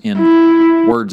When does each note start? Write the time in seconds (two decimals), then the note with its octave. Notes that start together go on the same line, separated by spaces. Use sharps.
0.19 E4